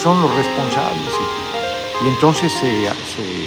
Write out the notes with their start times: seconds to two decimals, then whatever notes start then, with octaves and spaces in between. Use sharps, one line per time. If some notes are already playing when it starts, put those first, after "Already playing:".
Already playing: G4
0.31 G#4 A#5
0.44 C4
0.58 A#3
0.72 G4 G#5
1.07 A#4
1.13 G#4 C6
1.54 A#4 F5
1.63 C5
1.74 C5
1.84 C5
1.94 G#4 C6
2.35 G4 A#5
2.55 F4